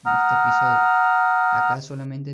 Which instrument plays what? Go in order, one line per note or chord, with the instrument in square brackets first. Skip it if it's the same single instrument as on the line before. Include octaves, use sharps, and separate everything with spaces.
[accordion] F#5 A#5 D#6 F6